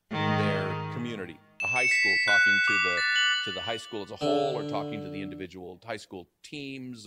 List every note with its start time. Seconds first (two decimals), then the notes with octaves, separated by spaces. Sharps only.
0.11 G#2 D#3
1.60 E7
1.76 C#7
1.91 B6
2.28 F#6
2.68 D6
2.97 A6
3.16 F#7
4.21 D3